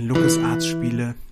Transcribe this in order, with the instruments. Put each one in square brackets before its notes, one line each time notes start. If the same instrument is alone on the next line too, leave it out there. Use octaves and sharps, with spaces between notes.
[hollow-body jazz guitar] E3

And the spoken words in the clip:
LucasArts-Spiele